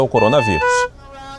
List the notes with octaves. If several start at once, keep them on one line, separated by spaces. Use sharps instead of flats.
A5
A5
B4